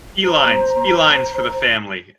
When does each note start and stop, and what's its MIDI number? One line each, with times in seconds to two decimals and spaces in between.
0.25 1.61 72
0.25 1.61 82